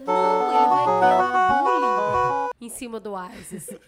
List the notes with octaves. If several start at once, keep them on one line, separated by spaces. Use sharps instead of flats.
F#3 A4
D4
B3
D4
F#4
F#3 G#4
B3 F#5
E5
F#4 F#5
F#4
C#4
F#4 B4
F#4
G#3
F#4
C#4